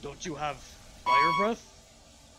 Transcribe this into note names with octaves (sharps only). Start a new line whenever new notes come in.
B5 C#6